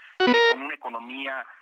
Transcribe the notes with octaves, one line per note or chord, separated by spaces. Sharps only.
F#4
B3
A#4